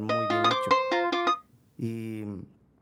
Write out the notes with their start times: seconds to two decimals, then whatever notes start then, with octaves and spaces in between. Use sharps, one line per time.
0.09 D#5
0.30 F4
0.44 D#6
0.51 C5 D6
0.71 C5 C6
0.91 F4 A#5
1.12 F4 D6
1.27 D#6